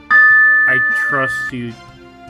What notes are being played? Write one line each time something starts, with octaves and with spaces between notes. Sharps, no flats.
D#6 A6